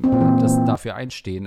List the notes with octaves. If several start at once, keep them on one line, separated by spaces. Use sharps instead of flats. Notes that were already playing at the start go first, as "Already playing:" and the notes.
C4
A#2
E3